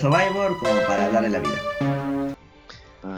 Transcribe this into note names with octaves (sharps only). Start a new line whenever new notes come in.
B5
C5 E5
G#3
D5
C#3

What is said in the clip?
Survivor como para hablar de la vida. Ah,